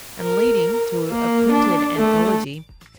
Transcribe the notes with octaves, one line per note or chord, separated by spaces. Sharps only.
A#4
A#3
D4
A3